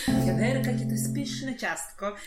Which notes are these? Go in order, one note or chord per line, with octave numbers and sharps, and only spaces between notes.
C3 A3 C4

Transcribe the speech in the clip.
bajaderka, jakie to jest pyszne ciastko.